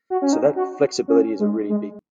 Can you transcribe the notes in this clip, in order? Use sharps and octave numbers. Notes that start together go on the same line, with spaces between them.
F#4
C#4
D#4
F#4
C#4
G#3
G#3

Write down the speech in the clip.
So that flexibility is a really big,